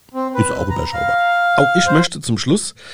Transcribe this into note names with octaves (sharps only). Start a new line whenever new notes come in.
C4
B4
A#5
F5
C5